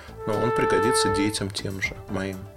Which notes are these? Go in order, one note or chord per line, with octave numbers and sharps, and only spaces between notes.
A4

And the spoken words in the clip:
но он пригодится детям тем же моим.